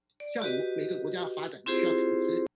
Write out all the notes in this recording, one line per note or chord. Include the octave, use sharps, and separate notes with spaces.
D5
F#4 G4 B4 D#5
C4 E4 F4 G4 G#4 C5